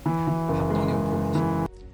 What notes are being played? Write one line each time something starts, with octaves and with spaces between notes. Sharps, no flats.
E3
E3
F#1
G#3
G#3
G#3
E3